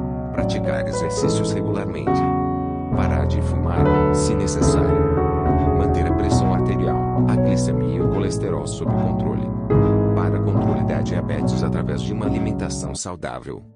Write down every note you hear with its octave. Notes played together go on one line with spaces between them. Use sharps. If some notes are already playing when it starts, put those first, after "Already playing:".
Already playing: C#2 B2 F#3
A1 A2 F#3 D5
C#5
B4
G#4
A1 G#2 E3 A4
E2 C#3 F#3 F#4
E1 E2 B2 F#3
D2 D3 F#3 A4
B4
A4
E1 D2 C#3 E3 A4
G#4
A4
A4
F#4
E1 D2 C#3 F#4
G#4
F#4
E4
B1 B2 F#3 F#4
F#4
F#4
B1 B2 F#3
C#5
B4
A4
A1 G#2 E3 G#4
B1 A2 F#3
G#1 G#2 E3 G#4
B1 A2 F#3
B1 B2 F#3
C#2 C#3 F#3